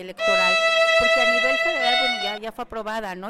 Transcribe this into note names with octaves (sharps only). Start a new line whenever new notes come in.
E5
F#5